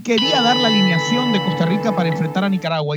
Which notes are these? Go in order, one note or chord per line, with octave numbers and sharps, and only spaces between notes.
D#2 D3 E3 A4 B5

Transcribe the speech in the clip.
quería dar la alineación de Costa Rica para enfrentar a Nicaragua.